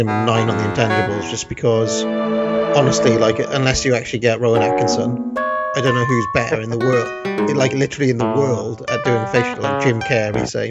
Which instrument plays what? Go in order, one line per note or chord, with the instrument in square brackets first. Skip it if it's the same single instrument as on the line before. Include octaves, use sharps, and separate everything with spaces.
[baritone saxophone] B2
D#2
F2
C#3
F#3
E2
[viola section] E3 A3 D5
[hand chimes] D4 F#4 A#4 C#5 F#5 G#5
A#3 B3
C5 D#5 C#6 G#6
C6 A6
C#6
[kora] F#4
D#5
D#5
G3
G#2
G5
[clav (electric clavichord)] A2
D5
G3
B3
C#3
G5
B1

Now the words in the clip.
him a nine on the intangibles just because, honestly, like unless you actually get Rowan Atkinson, I don't know who's better in the world. It, like literally in the world at doing facial, like Jim Carrey, say